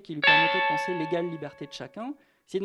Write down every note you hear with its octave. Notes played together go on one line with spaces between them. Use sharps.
C#5 A5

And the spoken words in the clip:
qui lui permettait de penser l'égale liberté de chacun, essayait